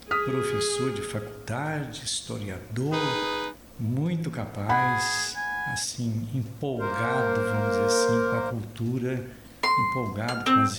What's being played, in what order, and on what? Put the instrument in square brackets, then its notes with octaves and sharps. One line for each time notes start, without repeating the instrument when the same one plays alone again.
[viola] G#4 [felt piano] D#6 F6 B6
[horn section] D#4 G#4 B4
[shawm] G#4 [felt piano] F#5 B5
[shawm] G#5
[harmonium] A#3 A#4 C5
[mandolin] C6
F6
C4